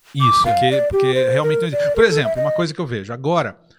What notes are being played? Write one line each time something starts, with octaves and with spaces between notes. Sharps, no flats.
D6
F5
D5
G4
C5
A#4
D5
A#4
A4
E5
D#5